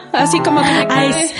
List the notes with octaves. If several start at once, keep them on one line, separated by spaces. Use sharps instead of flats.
G#5
E3 A5
C6
C3
A5
E3
G#5
G#3 E5
D#3 C#5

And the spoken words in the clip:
así como que me A quedé, ese-